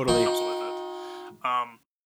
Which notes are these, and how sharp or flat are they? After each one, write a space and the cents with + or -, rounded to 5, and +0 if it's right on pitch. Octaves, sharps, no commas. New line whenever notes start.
D#4 +20 F#4 -45 G5 +0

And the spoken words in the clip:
Totally. that comes with it. Um,